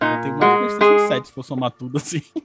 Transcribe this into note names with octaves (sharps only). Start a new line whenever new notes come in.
A#2 D#4
G#3 F#4
G#3 G#4